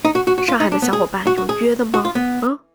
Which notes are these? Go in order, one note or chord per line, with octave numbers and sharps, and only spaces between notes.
D#4
F#4
F#4
F#4
F4
D#4
D4
B3
G#4
F#4
F#4
G#4
F#4
F4
B3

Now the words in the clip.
上海的小伙伴有约的吗？嗯，